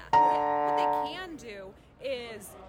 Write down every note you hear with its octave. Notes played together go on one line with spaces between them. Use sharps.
D3 A#5